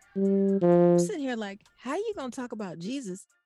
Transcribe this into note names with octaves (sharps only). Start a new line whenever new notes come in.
G3
F3